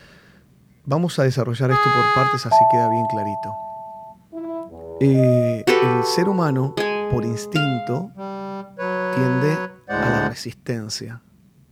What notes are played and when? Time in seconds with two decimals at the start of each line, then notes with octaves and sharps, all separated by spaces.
1.71 G#4
2.51 E5 A5
4.34 E4
4.69 E2
5.15 D#5
5.67 F#4 G4 A4 B4
6.77 G#3 G#5
7.56 F5
8.17 G3
8.79 F#3 B4 C#5
9.89 D2 A2 G#3 C5 D5 F#5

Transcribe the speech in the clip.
Vamos a desarrollar esto por partes así queda bien clarito. Eh, el ser humano, por instinto, tiende a la resistencia.